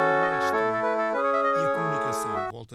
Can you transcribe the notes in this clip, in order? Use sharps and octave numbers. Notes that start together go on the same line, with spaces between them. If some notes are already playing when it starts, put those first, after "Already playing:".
Already playing: C#4 F#4 A4
D#5
C#5
C#5
A3 E4 A4 C#5
A4
B4
A4
C#4 G#4 B4
C#5
E5
D#5
C#5
C#5
A3 E4 G#4
F#4 E5